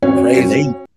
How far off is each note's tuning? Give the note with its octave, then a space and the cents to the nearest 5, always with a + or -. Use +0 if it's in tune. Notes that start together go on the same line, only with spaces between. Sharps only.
C#4 -40 F#4 -5 C#5 +0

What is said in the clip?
Crazy. They,